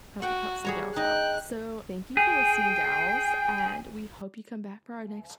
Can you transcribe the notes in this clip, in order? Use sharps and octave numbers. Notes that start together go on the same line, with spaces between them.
F#4 F#5 G5
G3 G#4 C#5 A#5
D#4 D#5 G5 F#6
G#4 G5